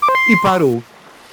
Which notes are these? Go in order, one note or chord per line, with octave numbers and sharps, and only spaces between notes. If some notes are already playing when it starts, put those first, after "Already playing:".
D6
C5
C6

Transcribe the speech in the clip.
e parou.